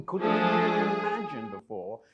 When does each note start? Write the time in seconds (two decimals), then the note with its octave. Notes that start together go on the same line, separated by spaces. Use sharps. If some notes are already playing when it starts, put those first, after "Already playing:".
0.19 F3 A3 D4 G#4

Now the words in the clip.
couldn't have even imagined before,